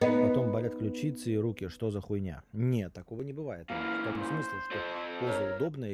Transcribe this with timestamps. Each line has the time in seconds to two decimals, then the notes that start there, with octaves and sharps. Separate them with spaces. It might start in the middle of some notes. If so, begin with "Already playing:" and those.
0.01 B3 D#4
3.70 A#2 E3 F5
4.17 C5
4.72 F3 C4
5.27 A#4 C#5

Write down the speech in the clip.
потом болят ключицы и руки, что за хуйня? Нет, такого не бывает. В том смысле, что поза удобная,